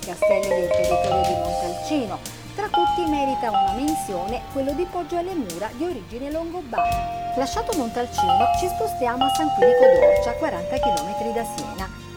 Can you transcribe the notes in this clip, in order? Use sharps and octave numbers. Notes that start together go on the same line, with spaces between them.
D#5
D5
C5
D#5
F5
G5
G#5
G5
F5
G#5
G5
F5
G5
B4
C5
D5
G#5